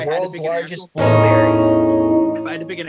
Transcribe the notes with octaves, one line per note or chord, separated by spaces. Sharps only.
E2 A2 C#4 D#4